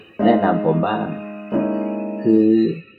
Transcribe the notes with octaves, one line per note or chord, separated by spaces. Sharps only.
G#3 D#4 D#5 F5
G#3 A#3 C#4 D#4 E4